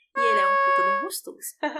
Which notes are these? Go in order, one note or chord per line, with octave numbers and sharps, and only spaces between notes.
C#5